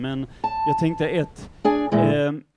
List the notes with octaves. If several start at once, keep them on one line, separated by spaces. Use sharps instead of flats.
A5
D4 G#4 G#5
A#2 E3 G#3